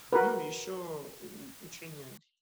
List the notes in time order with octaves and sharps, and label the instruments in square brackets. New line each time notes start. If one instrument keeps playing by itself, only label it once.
[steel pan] F#4 A#4 B4